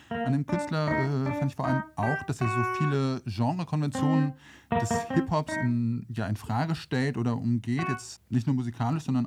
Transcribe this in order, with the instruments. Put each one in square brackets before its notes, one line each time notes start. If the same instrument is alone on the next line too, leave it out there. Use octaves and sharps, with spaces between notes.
[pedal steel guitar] A#3
D4
D#4
D4
D#4
G4
F#4
C4
A#3
A#3
C4
D#4
F#4